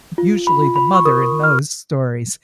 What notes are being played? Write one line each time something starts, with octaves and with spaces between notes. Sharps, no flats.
F4
B5
F4
B5
C#6
A#4 D#6
F6